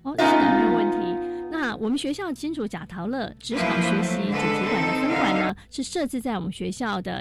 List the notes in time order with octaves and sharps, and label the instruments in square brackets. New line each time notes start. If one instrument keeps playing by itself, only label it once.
[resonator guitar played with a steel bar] B3 C#4 D#4 F4 E5
[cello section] F3 F#3 A#3 E4 B4 C5
F#3 A3
D3 G#3 A4 B4
C4 D#4 A4
D3 D#4 F5